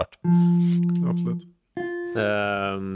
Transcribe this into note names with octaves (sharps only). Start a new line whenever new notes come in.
F3
F4